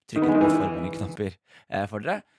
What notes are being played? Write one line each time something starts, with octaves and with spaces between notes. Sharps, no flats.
D#3
B3
G#3
D#3
E3